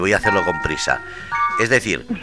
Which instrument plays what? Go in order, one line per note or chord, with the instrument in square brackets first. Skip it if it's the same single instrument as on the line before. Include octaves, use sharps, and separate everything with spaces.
[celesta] G5 A#5 D7 [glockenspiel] F6 A#6
[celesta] A#5 G#6 [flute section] D6 [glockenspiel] F#6 C#7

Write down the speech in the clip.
voy a hacerlo con prisa es decir,